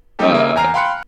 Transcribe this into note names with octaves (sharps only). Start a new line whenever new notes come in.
G3 A#3 D#4 G4 A4
C#3 A#3
E2 G#5 A#5 F6 C7
F5 G5 B5 C6 F#6 C#7